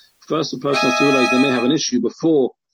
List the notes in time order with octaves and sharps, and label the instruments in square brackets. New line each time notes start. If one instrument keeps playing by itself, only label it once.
[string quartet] D#5 E5 G#5 D#6